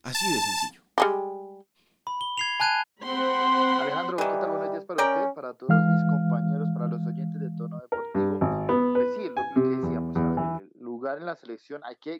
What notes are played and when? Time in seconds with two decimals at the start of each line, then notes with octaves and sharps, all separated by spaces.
0.15 A5
0.98 G3 G#3 G4
2.07 B5
2.21 G7
2.38 G#6 C7 F7
2.60 G#5 A5 F#6 G#6 D#7
3.02 C4 C5 F#5 B5 C6
4.18 D#3 E3 G3
4.98 C#4 A#4 D5 G5
5.69 E3 G#3 F5 F6
7.92 A#4
8.15 G2
8.41 G#1
8.69 B3
8.95 B4
9.37 G#5
9.56 C3
9.83 E2
10.15 E2
10.37 E3